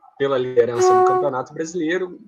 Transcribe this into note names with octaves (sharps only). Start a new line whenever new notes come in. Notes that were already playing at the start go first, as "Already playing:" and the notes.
F#4